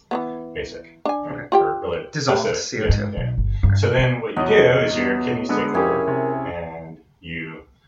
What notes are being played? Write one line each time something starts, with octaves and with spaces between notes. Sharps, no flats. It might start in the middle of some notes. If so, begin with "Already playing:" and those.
E3 F3 B3
D4 G#5
F4 G4 G5
G4
G#2
B1
G1
G2
B3
E2 F#3 C#5 D#5
B3
D3 G#3 B3
F2 C#4 E4 G4 G#4 A#4
C3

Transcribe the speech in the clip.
basic. right? Okay. Or really Dissolved acidic. CO2. Yeah, yeah. Okay. So then what you do is your kidneys take over, and you